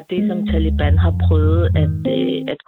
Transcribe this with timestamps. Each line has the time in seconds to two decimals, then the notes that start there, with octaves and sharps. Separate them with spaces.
0.18 G#3
0.49 D2
0.80 F2
1.12 F2
1.43 G#2
1.75 D#3
2.05 C4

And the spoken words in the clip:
det, som Taliban har prøvet at, øh, at